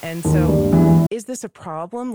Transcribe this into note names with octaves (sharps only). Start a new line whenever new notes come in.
D#2 D#3
G2 G3
E2 E3